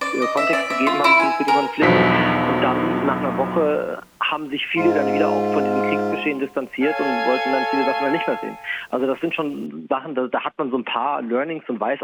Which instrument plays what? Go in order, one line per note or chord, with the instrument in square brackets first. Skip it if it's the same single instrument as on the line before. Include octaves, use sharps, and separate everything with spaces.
[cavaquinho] D5
D#5
E5
D5
E5
F4
E4
G#5
A#4
[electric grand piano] B1 E2 G2 F3 F#3 B6
[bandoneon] G#2 F4
[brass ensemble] A4 C#5 F5 G#5